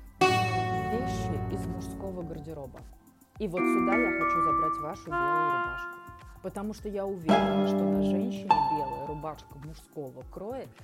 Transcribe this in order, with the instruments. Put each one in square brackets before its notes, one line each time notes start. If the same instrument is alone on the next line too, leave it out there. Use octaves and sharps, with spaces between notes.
[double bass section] A1 F#2 [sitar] F#4
[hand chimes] B3 E4 F#4 D6 C7 D7
E4 D5 F6 A6 B6 C#7
D6
[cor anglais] F4
[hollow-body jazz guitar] G2 G3 E5 F5 G#5
A5